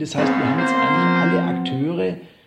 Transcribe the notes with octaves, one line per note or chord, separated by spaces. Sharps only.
G#2 C#3 B3 C4
A#3 C5
F3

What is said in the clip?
Das heißt, wir haben jetzt eigentlich alle Akteure